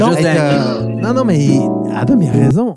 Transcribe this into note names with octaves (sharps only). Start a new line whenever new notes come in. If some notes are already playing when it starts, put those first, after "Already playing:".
F#4 C5 D5
A3 C#4 F4
A#2
G3 A3 C#4 D#4 E4 F#4
B3
B2 D#3 A3 A#3 D4 G#4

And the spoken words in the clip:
non, juste euh, non, non, mais Adam, il a raison.